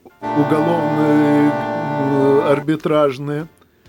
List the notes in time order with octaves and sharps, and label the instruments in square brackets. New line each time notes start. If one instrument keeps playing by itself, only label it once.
[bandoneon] A#2 A3 D4 G4